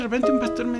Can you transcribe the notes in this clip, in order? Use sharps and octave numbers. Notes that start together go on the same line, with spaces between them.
G#4 D#5
E4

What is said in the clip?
repente un pastor me